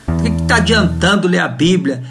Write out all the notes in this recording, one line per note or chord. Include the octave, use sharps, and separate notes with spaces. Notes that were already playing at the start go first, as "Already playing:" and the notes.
E2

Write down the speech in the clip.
O que está adiantando ler a Bíblia?